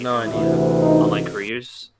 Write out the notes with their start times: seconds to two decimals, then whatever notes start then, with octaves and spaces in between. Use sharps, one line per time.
0.24 D2 C3 E3 E4
0.79 D#4